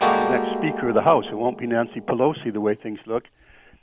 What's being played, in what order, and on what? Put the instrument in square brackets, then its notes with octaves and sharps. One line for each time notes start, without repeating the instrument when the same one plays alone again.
[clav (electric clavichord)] G3 G#3 A#3 F#4 G4 A4